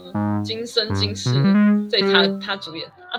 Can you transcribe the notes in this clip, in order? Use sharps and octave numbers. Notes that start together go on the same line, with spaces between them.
G#2
G2
B2
C#3
G3
G#3
G3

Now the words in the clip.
《今生今世》，这是他他主演啊。